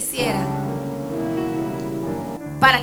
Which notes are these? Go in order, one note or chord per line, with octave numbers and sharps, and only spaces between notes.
C#2 C#3 G3 C#4 D4
D3 F#3 A#3 C#4
C#2 B2 A#3 E4
C#3 G3 A#3
F#2 E3 A#3 E4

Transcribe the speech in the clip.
hiciera. Para